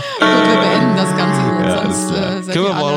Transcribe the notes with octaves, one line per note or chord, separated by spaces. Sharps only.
C#3 F3 F#3 A3 D#4 C#6 F6 A#6
G4 G#4 C6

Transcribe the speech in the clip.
Gut, wir beenden das Ganze jetzt, Ja, alles sonst klar. äh, können wir alle.